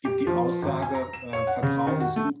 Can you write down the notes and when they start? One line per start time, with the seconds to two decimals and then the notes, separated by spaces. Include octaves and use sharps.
0.05 G4
0.27 F3
0.63 G#1
0.82 G#5
0.95 A#5
1.13 E7
1.33 C#5
1.47 F#5
1.63 C#3
1.87 D#3
2.00 F#4
2.16 A3